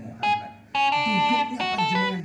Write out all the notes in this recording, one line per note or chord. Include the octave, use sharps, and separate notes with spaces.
G#4
C#4
D4
F#4
A4
B4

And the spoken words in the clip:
Muhammad. Duduknya panjenengan